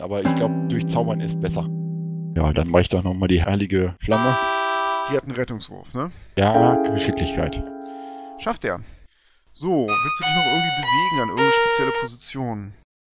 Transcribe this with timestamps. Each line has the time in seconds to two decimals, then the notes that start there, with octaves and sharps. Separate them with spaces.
0.25 E3 G3 C4 C#4
4.13 E4 G4
6.54 C#4 E4 G#4 A4 F5 G5
9.88 D#6
10.22 F#5
10.84 B5
11.37 A#4